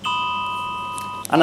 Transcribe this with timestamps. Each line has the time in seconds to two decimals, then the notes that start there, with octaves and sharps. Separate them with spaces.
0.04 B5 C6 D#6 E7 F#7 G7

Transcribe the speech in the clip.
And